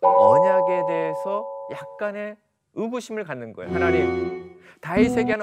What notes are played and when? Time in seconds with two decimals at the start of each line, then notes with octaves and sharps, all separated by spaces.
0.02 A#4 C#5 G5 A5 B5
3.65 F2 F#4
4.97 B3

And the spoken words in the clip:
언약에 대해서 약간의 의구심을 갖는 거예요. 하나님, 다윗에게 한